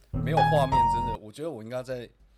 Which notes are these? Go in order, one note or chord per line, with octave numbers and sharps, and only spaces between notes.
D#1 C4
G#5
F1 A#5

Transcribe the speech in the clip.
没有画面，真的，我觉得我应该在